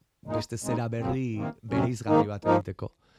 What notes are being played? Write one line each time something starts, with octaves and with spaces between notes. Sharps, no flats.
A#2 G#3 D#4
A#2 G#3 C4 D#4
F#2 C#3 F3 C4
C3 D#3 A#3
F2 C3 F#3 C#4
G#2 D#3 A#3 D#4
F3 A#3 D#4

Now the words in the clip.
beste zera berri bereizgarri bat egiteko.